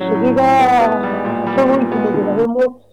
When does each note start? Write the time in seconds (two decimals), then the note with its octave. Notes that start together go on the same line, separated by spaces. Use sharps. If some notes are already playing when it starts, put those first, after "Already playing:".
Already playing: A2 F#3 C#4
0.14 A2
0.36 A2
0.59 B3
0.81 B3
1.03 G3
1.25 A#2
1.47 G3
1.69 A#2
1.92 B3
2.14 D3